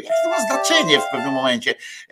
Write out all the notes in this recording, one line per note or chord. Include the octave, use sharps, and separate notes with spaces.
E5 F5
A5
G4 D5
C5
F5 G5
A5